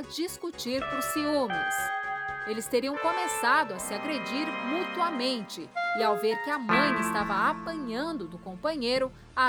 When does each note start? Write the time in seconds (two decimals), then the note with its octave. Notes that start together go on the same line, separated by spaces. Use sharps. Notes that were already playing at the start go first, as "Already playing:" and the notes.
0.82 D5 E5
1.50 G#4 G5
2.94 A4 B4 C5 D5 A5
3.75 G3 A#3 C4 D#5 B5 C6
5.76 F5
5.98 G#4
6.31 A#5
6.69 F3 A3 E4